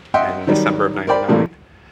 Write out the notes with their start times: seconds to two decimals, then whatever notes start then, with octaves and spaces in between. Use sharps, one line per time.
0.14 D#5 E5 F#5 G5 C6 E6
0.47 D#3 F#3 G3
1.07 A#4 C5 D5 G5 B5
1.29 A2 C3 E3 G3 A3 A#3